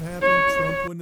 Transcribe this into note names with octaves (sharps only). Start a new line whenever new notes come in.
C#5